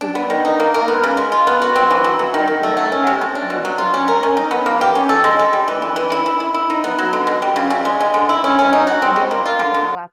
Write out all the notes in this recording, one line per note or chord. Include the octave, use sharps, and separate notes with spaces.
D4
B3
D#3
D#4
A#3
A#4
B3
C#3
G#3
F4
B3
F#4
C4
E3
F#3
F#3
D#3
D#3
A3
A3
C#4
C3
A3
D4
B2
F#3
F4
C#4
A#4
C#4
D#4
B3
A#3
G4
C#4
A4
G#3
A4
G3
E3
E3
E3
E4
E4
E4
E4
D#4
B3
F#3
D3
B2
G3
C#3
C#3
G#3
G#3
D3
E4
C#4
C#4
D#4
F#4
C4
G3
A#3
F4
D3
D3